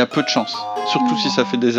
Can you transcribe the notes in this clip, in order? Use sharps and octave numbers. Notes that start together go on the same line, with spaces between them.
D#5 E5 F#5
F5 D6
G#2 A#5 D6
G#4 C5 G#5
G3